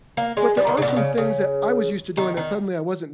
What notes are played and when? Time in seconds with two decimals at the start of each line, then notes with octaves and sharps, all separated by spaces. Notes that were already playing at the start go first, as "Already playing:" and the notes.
0.17 A#3
0.37 G#3
0.57 G3
0.67 D#3
0.77 C#3
0.82 A#2
0.88 B2
0.96 C#3
1.18 C#3
2.17 D#3
2.37 D#3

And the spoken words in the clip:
but there are some things that I was used to doing that suddenly I wasn't